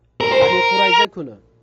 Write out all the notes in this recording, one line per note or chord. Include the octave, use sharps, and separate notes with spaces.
A#4
C5
A#4